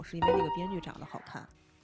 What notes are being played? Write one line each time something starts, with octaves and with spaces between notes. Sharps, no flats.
A#5
B4
G4
A#5